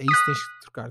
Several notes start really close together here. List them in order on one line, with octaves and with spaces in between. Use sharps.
D#6 B6 F#6